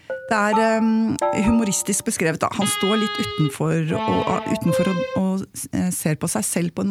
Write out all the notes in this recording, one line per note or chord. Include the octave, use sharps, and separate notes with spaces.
C5
A5 D6 E6
F4 D5 G5 A5 E6
A#5 D#6
G#4
A3
C5